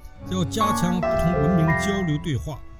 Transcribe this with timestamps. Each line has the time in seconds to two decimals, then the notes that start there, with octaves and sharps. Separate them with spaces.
0.18 G2 C#3 C#4
0.61 A#3 C#4 D4 C#5 C#6
1.03 C2 F2 F4 G4 E5
1.33 A4 C5
1.67 B5 A#6 C7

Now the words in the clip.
要加强不同文明交流对话，